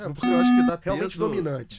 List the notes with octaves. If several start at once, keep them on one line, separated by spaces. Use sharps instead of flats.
B3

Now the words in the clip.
É, porque eu acho que dá realmente peso, dominante.